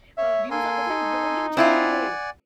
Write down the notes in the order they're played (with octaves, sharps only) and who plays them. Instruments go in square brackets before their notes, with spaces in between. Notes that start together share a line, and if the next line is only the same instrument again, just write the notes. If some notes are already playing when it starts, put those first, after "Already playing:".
[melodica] C#5 [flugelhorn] E5
[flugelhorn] A#3 [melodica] A4 G#5 C6
[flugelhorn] D#4
[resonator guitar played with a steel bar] C4 E4 F4 [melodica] D5 F#5 G#5